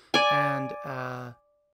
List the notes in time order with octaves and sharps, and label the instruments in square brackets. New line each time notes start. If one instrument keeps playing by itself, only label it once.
[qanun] D5 G#5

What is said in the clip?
And uh,